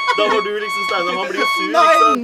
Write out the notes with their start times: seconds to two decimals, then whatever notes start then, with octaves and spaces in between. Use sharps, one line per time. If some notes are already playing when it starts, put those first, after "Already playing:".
Already playing: C#6
0.63 C#6
1.38 C#6
1.76 D#6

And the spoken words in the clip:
Da var du liksom Steinar. Han blir jo sur, Nei, sant?